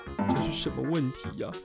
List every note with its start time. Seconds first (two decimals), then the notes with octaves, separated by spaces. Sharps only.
0.19 G2
0.29 F2
0.39 E3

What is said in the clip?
这是什么问题呀？